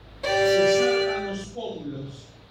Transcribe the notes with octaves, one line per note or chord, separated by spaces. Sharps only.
G4 D5